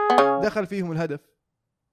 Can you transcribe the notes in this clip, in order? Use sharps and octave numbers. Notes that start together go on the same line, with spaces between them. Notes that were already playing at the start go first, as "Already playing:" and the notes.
Already playing: G#4
B3
C#3 C#4